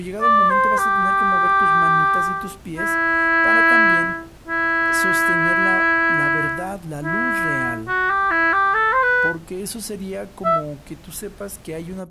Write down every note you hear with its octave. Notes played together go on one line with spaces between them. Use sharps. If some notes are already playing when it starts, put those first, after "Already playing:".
D5
C5
G4
E4
E4
E4
F#4
G4
E4
G4
A4
C5
B4
E5